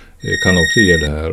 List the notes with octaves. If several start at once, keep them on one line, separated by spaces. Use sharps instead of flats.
A#6